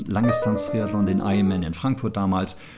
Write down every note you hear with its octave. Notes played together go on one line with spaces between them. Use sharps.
D5
D#5
B4
D4
D4
D#4
F4
G#4
F#4
G#4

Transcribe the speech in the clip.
Langdistanz-Triathlon, den Ironman in Frankfurt damals.